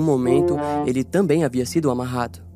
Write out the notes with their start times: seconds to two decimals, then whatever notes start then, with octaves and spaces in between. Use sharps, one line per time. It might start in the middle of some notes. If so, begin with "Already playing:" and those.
0.24 F3 F4
0.55 D3 D4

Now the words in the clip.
momento ele também havia sido amarrado.